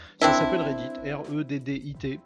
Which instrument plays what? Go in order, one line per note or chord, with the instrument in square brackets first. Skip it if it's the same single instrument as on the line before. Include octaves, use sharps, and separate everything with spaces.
[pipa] C4 D4 E4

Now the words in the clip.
ça s'appelle Reddit, R-E-D-D-I-T.